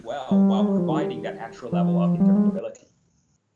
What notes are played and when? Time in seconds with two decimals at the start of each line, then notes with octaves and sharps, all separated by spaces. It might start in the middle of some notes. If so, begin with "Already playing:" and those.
0.31 G3
0.59 G#3
0.68 G3
0.78 F3
0.89 D#3
1.01 G3
1.72 F3
2.20 G3
2.35 G#3